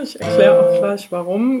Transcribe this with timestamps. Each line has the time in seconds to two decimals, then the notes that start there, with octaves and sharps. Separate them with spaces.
0.22 E3 F3 A3